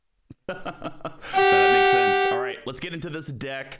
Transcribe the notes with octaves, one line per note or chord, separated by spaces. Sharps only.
G4 F#5